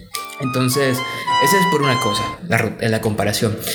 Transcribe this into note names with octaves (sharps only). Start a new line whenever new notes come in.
A3 D4 G4 D6
D#6
A#3 C#4 F#4 C#6
C6
C4 F4 B5
C4 F4 C6